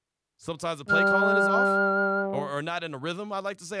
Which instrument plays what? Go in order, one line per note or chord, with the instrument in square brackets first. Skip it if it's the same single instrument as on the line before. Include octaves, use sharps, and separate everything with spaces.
[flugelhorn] G3 [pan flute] F6